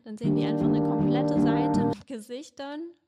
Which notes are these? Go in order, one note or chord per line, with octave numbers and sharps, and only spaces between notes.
D#3 G3 A#3 D4 G4
D#3 G3 A#3 D4 G4
D#3 G3 A#3 D4 G4
D#3 G3 A#3 D4 G4
A#2 G3 A#3